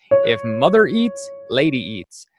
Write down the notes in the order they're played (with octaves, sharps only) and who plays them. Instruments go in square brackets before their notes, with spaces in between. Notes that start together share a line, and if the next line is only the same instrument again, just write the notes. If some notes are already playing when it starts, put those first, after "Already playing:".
[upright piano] C#5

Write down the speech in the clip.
If mother eats, Lady eats.